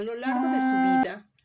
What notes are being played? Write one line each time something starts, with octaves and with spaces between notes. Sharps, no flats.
C4
B3
C4